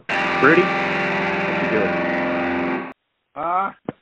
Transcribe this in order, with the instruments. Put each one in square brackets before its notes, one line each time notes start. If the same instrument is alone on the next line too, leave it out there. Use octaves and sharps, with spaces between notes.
[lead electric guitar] F2 G3